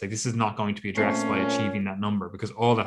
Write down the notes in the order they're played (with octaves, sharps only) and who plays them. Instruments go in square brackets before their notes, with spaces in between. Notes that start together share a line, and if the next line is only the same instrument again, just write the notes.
[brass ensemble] A#2 C#4 [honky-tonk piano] A3 C4 C7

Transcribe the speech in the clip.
Like this is not going to be addressed by achieving that number because all that